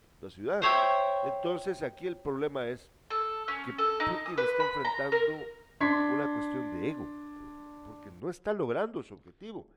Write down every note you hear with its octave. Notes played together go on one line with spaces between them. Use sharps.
C5 C#5 E5 G5
A4
C#4
A4
D#4
D#6
B4
B5
A#5
A#4
D4 C6 G#6 B6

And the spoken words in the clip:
la ciudad. Entonces aquí el problema es que Putin está enfrentando una cuestión de ego, porque no está logrando su objetivo.